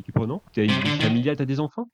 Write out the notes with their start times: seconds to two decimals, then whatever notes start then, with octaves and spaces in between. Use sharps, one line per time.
0.69 C3
0.85 D3
1.00 D#3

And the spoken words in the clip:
qui est prenant. Tu as une vie familiale, tu as des enfants?